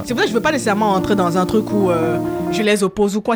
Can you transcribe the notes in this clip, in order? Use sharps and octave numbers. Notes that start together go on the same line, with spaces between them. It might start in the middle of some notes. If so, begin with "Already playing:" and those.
Already playing: D4
C3
F3
A#2
F3
F3
D#4
A#2 D4
F3
F3
A#2
A#2 D#4
F4
A#2 D#4
F3 F4
D#4
F3 F4
F3 D#4
F4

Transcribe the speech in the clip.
je- c'est pour ça que je veux pas nécessairement entrer dans un truc où euh, je les oppose ou quoi.